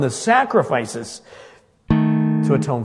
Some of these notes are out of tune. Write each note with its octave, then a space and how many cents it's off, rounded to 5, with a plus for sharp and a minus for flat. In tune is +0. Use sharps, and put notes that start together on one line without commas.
D#3 +0 A3 +0